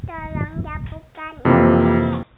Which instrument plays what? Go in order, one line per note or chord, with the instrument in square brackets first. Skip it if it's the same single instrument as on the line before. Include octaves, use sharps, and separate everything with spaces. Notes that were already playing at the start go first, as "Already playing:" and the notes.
[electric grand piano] F2 C3 E3 A#3 C4